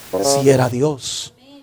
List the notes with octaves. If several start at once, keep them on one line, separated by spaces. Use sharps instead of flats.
F#2
G2
C#3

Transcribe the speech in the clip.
si era Dios,